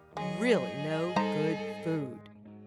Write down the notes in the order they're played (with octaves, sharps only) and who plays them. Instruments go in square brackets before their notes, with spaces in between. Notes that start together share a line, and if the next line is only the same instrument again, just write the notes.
[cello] F#3 [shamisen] G#3 [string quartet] G#4 D#5
[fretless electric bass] G3 [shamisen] D#4 C5 A#5 [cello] A4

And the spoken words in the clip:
really no good food.